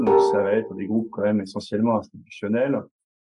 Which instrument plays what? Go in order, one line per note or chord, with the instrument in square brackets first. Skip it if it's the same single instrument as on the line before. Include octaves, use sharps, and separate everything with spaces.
[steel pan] C#4 G4 A4 A#4 F#5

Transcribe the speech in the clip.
Donc, ça va être des groupes quand même essentiellement institutionnels.